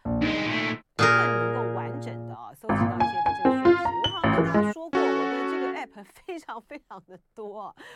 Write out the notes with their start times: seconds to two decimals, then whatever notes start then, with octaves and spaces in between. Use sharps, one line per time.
0.05 A#1
0.21 G2 D#3 G#3
0.46 A#2 A3
0.99 A#2 G#4 A#4
2.69 G#1
2.81 A#2
3.00 G#5
3.26 G#5
3.45 C4
3.65 F4
3.85 A#5
4.04 F#7
4.24 A1
4.38 E3
4.54 G#3
4.93 C#4 F#4 A4